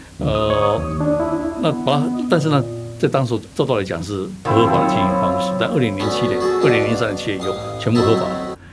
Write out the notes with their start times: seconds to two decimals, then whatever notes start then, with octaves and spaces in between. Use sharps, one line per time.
0.20 D2
0.35 D#6
0.50 C#5
0.62 D#6
0.78 D#2
1.01 D4
1.20 E4
1.67 B3
2.13 D#5
2.29 A#2
4.45 D#3 F3 C4 E4
4.74 F#3
6.00 D2 A3 B3 C#4
6.41 F#4 G#4 A4
6.61 B2 D4 F5
7.40 A1 F5 D#6
7.95 F#3 A3 C4 D#4 E4 A4